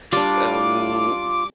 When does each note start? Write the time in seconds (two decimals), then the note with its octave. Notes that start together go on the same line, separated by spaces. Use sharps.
0.13 G3 D4 F4 D5 D6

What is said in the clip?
ähm,